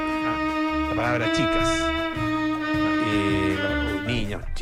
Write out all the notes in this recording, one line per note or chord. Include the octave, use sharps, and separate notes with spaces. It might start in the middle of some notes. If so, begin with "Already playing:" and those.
Already playing: D#4
E4
D#4
D#4
D4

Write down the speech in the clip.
¿ah? la palabra chicas. ¿ah? Eh, o niñas,